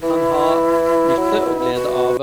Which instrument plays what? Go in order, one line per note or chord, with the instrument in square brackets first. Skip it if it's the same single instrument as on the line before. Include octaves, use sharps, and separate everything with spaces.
[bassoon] E3 [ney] E4
[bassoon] F#3
F#3
B2
B2
[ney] F#4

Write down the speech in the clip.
kan ha nytte og glede av